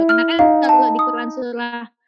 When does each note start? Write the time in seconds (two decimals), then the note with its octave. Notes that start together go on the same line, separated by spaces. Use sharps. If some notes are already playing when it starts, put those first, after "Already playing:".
Already playing: E4
0.09 F6
0.39 D#4 F5
0.69 A5
0.99 D#6